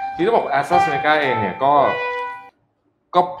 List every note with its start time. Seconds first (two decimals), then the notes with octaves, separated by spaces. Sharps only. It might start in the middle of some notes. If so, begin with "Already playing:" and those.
Already playing: G5
0.72 G4 G5
1.24 A4
1.76 B4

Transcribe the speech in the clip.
ที่ต้องบอกแอสตราเซเนกาเองเนี่ยก็ก็